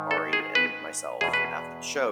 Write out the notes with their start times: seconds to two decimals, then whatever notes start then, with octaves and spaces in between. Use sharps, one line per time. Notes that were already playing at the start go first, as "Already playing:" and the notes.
Already playing: G#2 D#3
0.11 A4
0.33 G#4
0.55 B4
1.21 E2 B2 G#4
1.34 B4